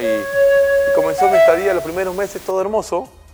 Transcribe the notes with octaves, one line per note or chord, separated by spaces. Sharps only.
C#5
F#5
E5